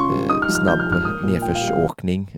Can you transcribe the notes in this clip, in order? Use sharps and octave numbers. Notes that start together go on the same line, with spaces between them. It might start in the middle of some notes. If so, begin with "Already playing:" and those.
Already playing: C#3 C#4 F4 C6 C#6
G3
D#4 D#6
F6
F3
F6
F3 G6
F6
G#3
F6
A#3 D#6
A#2
F4 G5
F5
G3
F5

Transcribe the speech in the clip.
snabb nedförsåkning.